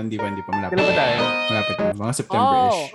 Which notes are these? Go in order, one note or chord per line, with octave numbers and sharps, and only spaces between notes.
A#4
A5
D2 B2 D4 A4 A5
B3 A#4 C5 D#5
F#3 G#3